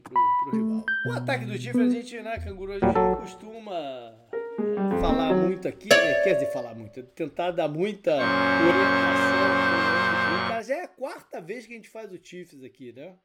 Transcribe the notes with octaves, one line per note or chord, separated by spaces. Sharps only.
B5
A3
G6
B2
B3
E2
D1
D#2 A#2 F#3 G3
A1 F#3 A4
A#4
G#3
G3
F2
C4
F#3
C#5 D5
F#2 A#2 C#4 C5 C#6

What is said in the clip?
pro, pro rival. O ataque do Chiefs, a gente, né, Canguru, a gente não costuma falar muito aqui, eh, quer dizer, falar muito, tentar dar muita orientação pro Andy Green. Cara, já é a quarta vez que a gente faz o Chiefs aqui, né?